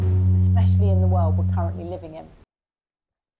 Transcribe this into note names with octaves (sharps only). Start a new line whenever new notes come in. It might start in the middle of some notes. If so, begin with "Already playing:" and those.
Already playing: F#2